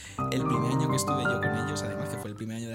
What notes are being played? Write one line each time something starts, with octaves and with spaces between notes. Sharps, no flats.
C2 D#6
C3 D#3
D6
C2 C6
C3 D#3 A#5
G2 C6
D3 D#6
G2 F6
D3 A6